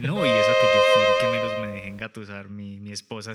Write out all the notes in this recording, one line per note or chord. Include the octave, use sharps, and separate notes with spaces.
C5 D#5